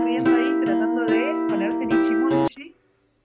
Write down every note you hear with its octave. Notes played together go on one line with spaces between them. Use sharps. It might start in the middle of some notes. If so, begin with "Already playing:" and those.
Already playing: A#3 E4
E4 G4
A#3
E4 G4
A#3
E4 G4
C#3